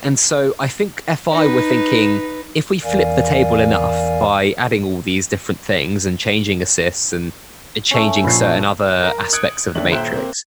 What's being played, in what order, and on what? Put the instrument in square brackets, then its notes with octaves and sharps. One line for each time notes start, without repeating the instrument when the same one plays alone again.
[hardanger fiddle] D#4 B4
[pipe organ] E2 E3 A#4 D5 F5 G#5
[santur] A3 C#4
[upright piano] A#1 C7 [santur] B4
[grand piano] A#4
D#6 F#6 G#6 C#7 D7
D#2 D3 D4 E5 F#7
D#1 C5 E5 G5 F#6 E7
A#3 C4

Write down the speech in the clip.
And so I think FI were thinking if we flip the table enough by adding all these different things and changing assists and changing certain other aspects of the matrix,